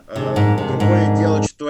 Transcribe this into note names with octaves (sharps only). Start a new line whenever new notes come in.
F2 C3 D#3 G#3 D4 G#4
G#2
C3
G#2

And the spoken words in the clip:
Э, другое дело, что